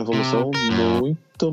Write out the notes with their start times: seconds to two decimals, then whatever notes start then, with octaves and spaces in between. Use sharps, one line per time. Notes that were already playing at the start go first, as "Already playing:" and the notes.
0.13 C3
0.54 A#4
0.71 F#2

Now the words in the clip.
evolução muito